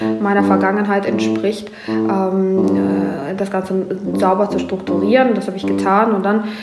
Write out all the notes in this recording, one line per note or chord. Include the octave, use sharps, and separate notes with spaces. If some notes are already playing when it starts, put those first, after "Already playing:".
A2
G2
A#2
A2
A2
A2
G2
F2
G2
F2
G2
G2